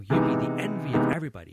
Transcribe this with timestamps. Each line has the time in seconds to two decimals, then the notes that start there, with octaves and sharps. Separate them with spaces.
0.10 C3 E3 G#3 B3 D#4
0.93 C3 E3 G#3 B3 D#4